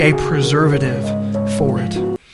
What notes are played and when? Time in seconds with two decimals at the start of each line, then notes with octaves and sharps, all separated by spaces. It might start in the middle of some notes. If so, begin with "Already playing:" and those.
Already playing: C#3 F#4
0.12 C#3 G#4
0.43 C#3 A#4
0.72 G#2 C#5
1.03 G#2 D#5
1.34 G#2 C#5
1.65 F3 F4
1.95 B3 F#4